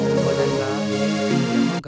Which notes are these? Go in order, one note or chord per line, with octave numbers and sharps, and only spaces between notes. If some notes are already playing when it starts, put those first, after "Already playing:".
Already playing: F2 C#3 G#3 A#4
C#5
G#2 G#3
F5
C#3 F3 A#3